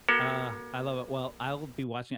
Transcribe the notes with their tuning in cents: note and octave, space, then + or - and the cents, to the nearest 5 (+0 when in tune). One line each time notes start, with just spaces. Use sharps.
A#3 +40 F#4 +15 A4 +25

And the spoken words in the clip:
Uh, I love it. Well, I'll be watching.